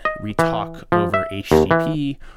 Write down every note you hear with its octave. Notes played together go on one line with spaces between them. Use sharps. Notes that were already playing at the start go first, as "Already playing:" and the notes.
D#5
E3
F3
E5
D#2
E3